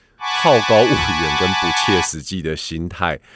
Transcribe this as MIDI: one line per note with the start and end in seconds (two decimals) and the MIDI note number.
0.20 2.04 78
0.20 2.04 80
0.20 2.04 81
0.20 2.04 83
0.20 2.04 85
0.20 2.04 86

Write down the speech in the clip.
好高骛远跟不切实际的心态，